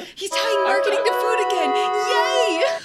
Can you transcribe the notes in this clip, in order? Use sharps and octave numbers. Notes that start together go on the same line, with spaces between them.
E4 C#5 D#5
F#4 B4 B5
G#4
E5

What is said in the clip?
he's tying marketing thought- to food again. Yay!